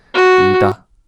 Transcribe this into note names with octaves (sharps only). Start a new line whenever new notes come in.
F#4